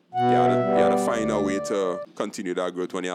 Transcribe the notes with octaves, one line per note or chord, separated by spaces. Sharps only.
B2 F#5
E5
G3 B3
D5
D2